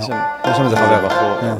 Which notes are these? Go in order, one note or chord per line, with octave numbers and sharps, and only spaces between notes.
D4
F4 C5
D4
F4 C5